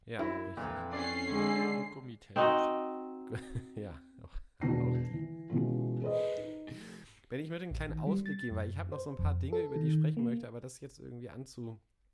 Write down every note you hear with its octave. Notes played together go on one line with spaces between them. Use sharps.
F#2 E4
F2 A#2 E3
C#4 D5 C7
D3 G#3
C4 D#4 F#4 D#5
E1 B2 E3 D4 A#6 C7
E3
B2 E3 G#3 C#4 F4
G#4 A4 B4 C5 D#5
D#4
A#1
D#3
G3
A6
F#2
C5
F2
A4
D#3
A#3